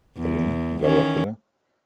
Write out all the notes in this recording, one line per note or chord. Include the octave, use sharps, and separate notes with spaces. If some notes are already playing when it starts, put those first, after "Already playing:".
E2
D#3 E3 C#4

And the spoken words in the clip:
وريني نجرب كده.